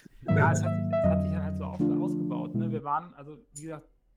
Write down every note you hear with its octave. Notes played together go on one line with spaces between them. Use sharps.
G#2 D#3 F#3 A#3 E5
E5
E5
F2 D3 F#3 D#5
D3 F3 A3 D4 F4
B2 G#3 B3 E4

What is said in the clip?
Ja, es hat sich, es hat sich dann halt so aufge, ausgebaut. Ne? Wir waren, also wie gesagt,